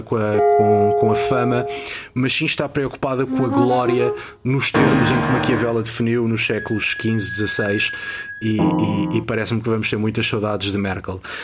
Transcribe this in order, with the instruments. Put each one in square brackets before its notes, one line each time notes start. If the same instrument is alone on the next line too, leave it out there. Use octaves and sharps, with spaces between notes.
[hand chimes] G#4 F5
[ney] C4
C#4
F#5
F4
G#4
[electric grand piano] C#2 A2 D3 D#3 A#3
[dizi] G#6
[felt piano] F2 D#3 [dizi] B5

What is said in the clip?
com a, com, com a fama, mas sim está preocupada com a glória nos termos em que Maquiavel a definiu nos séculos XV, XVI e, e, e parece-me que vamos ter muitas saudades de Merkel.